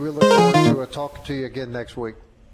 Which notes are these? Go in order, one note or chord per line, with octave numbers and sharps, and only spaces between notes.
G#3 C5
A#4
F3 G#4
D#3 F4
A#2